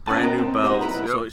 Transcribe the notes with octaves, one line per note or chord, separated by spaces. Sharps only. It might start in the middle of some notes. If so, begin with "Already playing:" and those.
B3 C#4 B4 F#5 G#5 A5
B2 A#4 D#5 G5 A#5
C4
G4 C5 D#5 F5 F#5
B1 E4 B4 A#5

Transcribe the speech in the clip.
Brand new belts. So, Yep.